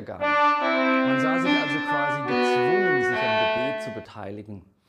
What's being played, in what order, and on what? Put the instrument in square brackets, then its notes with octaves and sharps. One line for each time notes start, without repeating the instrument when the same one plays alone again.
[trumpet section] D4
[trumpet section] C4 [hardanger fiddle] E4
[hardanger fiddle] D4
[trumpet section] D4
[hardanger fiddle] B3 [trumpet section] F#4
[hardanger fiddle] A3